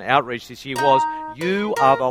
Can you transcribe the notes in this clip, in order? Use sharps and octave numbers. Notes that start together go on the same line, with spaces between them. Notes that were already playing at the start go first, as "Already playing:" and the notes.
D#4 A#5
B4
A#4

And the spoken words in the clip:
outreach this year was You are the